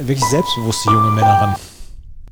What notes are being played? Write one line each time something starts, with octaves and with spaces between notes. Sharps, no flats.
B5
D6
G5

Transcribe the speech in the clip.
wirklich selbstbewusste junge Männer ran.